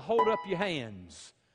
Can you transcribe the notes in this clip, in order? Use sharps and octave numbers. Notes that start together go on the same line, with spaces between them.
B5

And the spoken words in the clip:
hold up your hands.